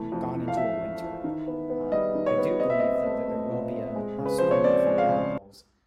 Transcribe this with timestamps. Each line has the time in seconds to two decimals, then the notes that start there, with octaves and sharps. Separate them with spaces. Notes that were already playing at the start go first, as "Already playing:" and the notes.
Already playing: E3 A3
0.12 F2
0.34 E3
0.48 F5
0.56 F2 E5
0.79 E3
1.02 E3
1.24 D#3
1.48 B3
1.70 B3
1.92 G3 D#5
2.15 D#3
2.26 C#5
2.38 B3
2.60 C4 D#5
2.70 E5
2.80 C4 D#5
2.94 D#5
3.05 A3
3.28 A3
3.50 A#2
3.74 C4
3.96 G#3
4.18 C#3
4.26 B4
4.38 F3 C5
4.51 C#5
4.64 C4 D5
4.87 G#3
4.98 F5
5.09 C#3